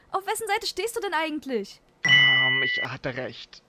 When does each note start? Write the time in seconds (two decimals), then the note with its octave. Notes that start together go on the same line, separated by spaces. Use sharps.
2.05 B6
2.09 F#7
2.12 C7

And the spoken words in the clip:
Auf wessen Seite stehst du denn eigentlich? Ähm, ich hatte recht.